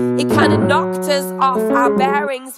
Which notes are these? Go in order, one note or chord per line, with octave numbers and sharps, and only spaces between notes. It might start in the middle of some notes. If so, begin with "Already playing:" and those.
Already playing: B2
A2
G#2
A2
F#3
A3
C#4
G#3
F#3
G#3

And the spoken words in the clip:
it kind of knocked us off our bearings.